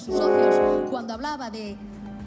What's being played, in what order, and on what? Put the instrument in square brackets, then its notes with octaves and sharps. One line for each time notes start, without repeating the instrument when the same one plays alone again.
[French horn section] G#3 C4 D4 F#4